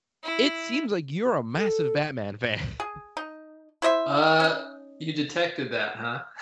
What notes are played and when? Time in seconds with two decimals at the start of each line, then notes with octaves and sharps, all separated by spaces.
0.24 E4
1.57 A4
2.80 G#4
3.17 D#4
3.82 E4 C5 D#5 E5
4.40 C#4 D#4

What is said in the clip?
It seems like you're a massive Batman fan. Uh, you detected that, huh?